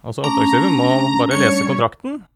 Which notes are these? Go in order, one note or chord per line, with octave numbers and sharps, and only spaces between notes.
A3 C#4 D4 A#5
G3 C#5 C#7